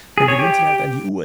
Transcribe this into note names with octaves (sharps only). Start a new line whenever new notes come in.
G#4
C#5
G4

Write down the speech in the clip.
man gewöhnt sich halt an die Uhr.